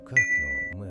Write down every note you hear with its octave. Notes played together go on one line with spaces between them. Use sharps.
B6